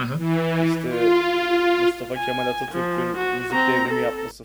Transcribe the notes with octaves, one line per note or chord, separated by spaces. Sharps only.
E3
F4
G#5
F3
F#4
C4 A#5
A4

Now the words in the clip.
hı, İşte e, Mustafa Kemal Atatürk'ün müzik devrimi yapması